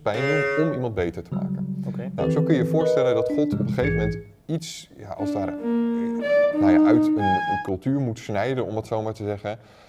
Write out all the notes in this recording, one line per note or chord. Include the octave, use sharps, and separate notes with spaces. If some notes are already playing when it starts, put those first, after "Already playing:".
C#3
C#3 F#3 G3
D#3 E3 C4 G4 A4 B4
A#4 B4 D#5
D4
G#2 C3 E3 G3 G#3
A#1 G#2 E3 G#4 G#6 C#7
D4
A#3
D5
D#4
G#5